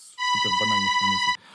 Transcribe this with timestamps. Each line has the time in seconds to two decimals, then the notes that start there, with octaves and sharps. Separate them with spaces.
0.17 B5